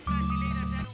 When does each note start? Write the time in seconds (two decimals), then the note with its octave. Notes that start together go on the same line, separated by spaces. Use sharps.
0.07 D2 C#3 F#3 A3 D6
0.30 D#6